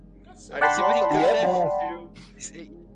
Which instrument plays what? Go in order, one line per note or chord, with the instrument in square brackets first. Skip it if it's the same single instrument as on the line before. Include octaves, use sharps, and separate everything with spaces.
[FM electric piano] D5 F#5 G5 A5 B5 C6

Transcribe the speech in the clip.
Aí ele, Se nossa, brincar, é bom. esse jogo. Se